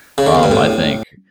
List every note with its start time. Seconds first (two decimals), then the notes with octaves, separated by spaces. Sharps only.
0.18 C#3
0.26 D3
0.35 E2
0.43 G2
0.51 A2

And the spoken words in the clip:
Um, I think